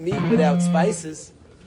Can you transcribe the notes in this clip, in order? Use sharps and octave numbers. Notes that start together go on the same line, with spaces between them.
C#3
F3
E3
A#3
F3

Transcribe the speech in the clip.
meat without spices.